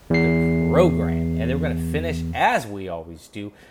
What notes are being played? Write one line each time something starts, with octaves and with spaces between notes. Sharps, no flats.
E2 C7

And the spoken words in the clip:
The Program. And then we're going to finish, as we always do,